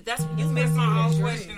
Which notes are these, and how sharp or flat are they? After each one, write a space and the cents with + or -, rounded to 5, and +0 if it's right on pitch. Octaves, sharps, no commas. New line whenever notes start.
D#3 +20